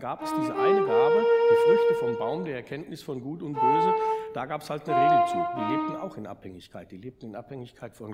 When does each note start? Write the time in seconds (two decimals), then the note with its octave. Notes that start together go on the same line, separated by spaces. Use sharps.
0.20 D#4
0.55 G4
0.88 A#4
3.55 A4
4.89 F4
5.56 D#4